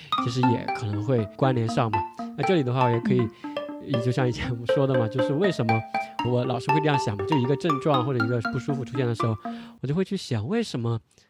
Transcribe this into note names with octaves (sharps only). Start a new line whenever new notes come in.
D#6
C4 D6
C4 A5
G4 G5
D#4
A3
D#4
A#3
F4 A5
A#3
A4 G5
A4
A5
F4
F4
D4
D5
D4
G4 D5
D#4
C4
A4 C5
D4 C5
D4 C5
A3 D#5
A3 G5
A3 G5
D4 A#5
G4
G4 A5
G4 A5
G4
A#5
G4
G4 D6
D#4 D#6
C4 F6
A#3 F6
A#3
D4
F4 D6
A#3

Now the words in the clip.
其实也可能会关联上嘛。那这里的话，我也可以，就像以前我们说的嘛，就是为什么我老是会这样想嘛？就一个症状或者一个不舒服出现的时候，我就会去想为什么。